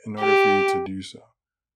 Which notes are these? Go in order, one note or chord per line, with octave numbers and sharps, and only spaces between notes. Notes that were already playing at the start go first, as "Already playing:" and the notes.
G4